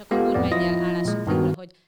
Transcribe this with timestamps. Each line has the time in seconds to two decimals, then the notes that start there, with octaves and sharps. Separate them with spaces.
0.11 G#3 B3 F4 G4 A4 F5
0.34 F2 A2 B3 D5
0.52 F3 E4 F4 D#5 D#6 A#6
1.05 A#2 G#3
1.27 G2 D#3 B3 F#4